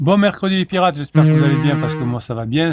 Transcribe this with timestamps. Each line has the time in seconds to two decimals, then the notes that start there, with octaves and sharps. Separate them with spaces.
1.15 D#3